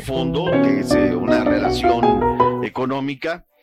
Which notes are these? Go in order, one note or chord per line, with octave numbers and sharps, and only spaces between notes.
E3
C5
B2 C#4 C#5
B2 D4 D5
B2 D#4 D#5
D4 D5
B2 F#4 F#5
F4 F5
B2 G#4 G#5
A#4 A#5
B2 B4 B5